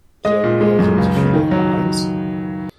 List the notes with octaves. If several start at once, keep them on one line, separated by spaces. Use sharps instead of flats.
G#3 D#5
A#2
G#3
F#2
C#2
C#3
D#3
F#3